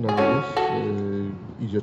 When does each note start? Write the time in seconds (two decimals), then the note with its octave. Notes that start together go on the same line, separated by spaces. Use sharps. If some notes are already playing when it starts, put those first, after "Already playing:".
0.09 G#4
0.17 C#4 F#4 A4
0.57 F#4 A4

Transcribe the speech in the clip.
na minus idzie